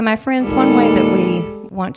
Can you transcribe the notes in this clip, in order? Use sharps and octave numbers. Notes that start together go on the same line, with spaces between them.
D#2 A#2 D#3 G3 G#3 A4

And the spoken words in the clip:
my friends, one way that we want